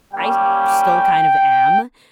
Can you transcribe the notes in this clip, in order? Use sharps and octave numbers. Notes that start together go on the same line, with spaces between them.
G3 A#3 C#4 G4 G5